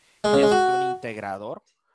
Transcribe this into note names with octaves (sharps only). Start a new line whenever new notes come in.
G#3
C#3
G#3
F#4